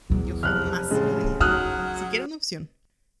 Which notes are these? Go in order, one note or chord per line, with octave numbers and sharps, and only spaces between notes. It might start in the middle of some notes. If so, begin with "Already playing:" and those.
E2 D#3 F#3
F1 F6 F#6
A2 C#3 G#3
F#3 D#4 D#6 F6 F#6